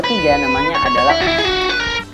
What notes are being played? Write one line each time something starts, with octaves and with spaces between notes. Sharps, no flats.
B4
C#5
C#5
C#5
E4
F#4
E4
G#4
F#4
B4
A#4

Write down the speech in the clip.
ketiga namanya adalah